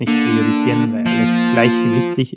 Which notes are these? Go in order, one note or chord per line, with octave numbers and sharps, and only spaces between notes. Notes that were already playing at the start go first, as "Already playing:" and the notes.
D3 A#3
F3